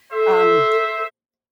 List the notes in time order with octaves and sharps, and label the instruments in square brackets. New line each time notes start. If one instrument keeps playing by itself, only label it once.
[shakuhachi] A4 [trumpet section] C5 E5